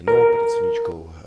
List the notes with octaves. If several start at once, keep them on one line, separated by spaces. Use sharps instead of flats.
A#4